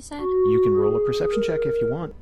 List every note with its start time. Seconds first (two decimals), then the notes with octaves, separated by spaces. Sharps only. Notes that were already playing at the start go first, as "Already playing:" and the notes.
0.20 F#4
0.76 G#4
1.32 A#4